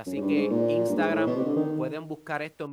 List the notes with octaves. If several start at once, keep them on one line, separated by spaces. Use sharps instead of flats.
F#2
G#2
G2
G#2
A#2
G2
G#2
A2
B2
C3
D3
D#3